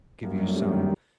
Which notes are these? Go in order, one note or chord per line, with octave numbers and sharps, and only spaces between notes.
F#2 G3 A#3
F#2 D4
A3 C4
G3
D#3 F#3 A3